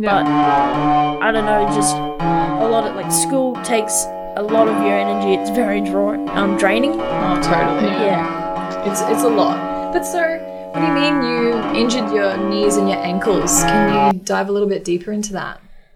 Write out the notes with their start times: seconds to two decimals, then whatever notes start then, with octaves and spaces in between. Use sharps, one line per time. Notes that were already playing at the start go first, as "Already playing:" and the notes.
0.10 D3
0.26 D3
0.43 C#3
0.57 B2
0.74 D3
1.36 C#3
1.67 D3
2.19 C#3 E3
2.40 D3
2.61 C#3
2.82 B2
3.03 E3
3.55 F#2
4.49 G2
4.57 A2
4.67 G2
6.27 G2
6.37 A2
6.99 B2
7.10 E3
7.20 D3
7.41 C#3 E3
7.62 D3
7.78 F#2
7.94 F#2
8.09 E3
8.25 F#2
8.56 F#2
8.88 F#2
9.08 G2
9.28 G2
9.49 F#2
10.74 E3
11.37 F#2
11.52 B2
11.62 G2
11.69 A2
11.84 F#2
11.99 G2
12.32 A2
12.63 G2
13.24 G2
13.33 F#2
13.41 G2
13.56 C#3 E3
13.88 C#3